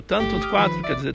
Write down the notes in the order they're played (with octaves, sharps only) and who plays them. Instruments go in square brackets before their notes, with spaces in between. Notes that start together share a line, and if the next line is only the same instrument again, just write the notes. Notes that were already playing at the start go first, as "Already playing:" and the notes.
[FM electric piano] G1 A3 [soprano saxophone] G4
[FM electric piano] D#6 F6
[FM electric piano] D#3 F3 [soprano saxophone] B4
[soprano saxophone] D5 [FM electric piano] E5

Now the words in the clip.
tanto quatro, quer dizer,